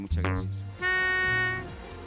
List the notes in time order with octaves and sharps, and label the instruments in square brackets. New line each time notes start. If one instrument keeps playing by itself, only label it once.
[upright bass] E2
F#2
G2
[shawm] F#4
[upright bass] A#2